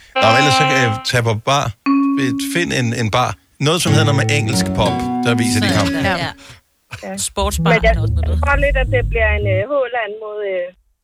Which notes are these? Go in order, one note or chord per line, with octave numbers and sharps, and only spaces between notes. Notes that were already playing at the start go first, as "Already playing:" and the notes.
C4
C#4
A2
F#2
B2
C#4
C#2
E3
A#1
A2
D#2
D#2
G1
G1
G#2
G1
D2
G#2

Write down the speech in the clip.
Nå, men ellers så kan jeg tage på bar. Find en, en bar. Noget, som hedder noget med engelsk pop, der viser de kamp. Ja. ja. Ja. Sportsbar Men er jeg der også noget. der- tror lidt, at det bliver en uh, Håland mod uh,